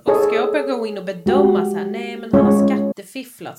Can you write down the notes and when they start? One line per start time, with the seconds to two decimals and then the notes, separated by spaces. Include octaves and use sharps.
0.08 G#4 A4 C#5 D#5
1.26 G#3 F#4 G4
2.33 G#3 C#4 F4 C#5